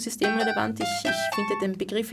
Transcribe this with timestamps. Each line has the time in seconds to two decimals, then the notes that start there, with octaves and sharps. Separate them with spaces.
0.23 A3 G5
0.40 F#5 G5
0.81 F5
1.05 E5 G5 G6
1.32 A5 C#6